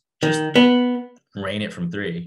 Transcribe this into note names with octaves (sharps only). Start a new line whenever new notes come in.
D#3
B3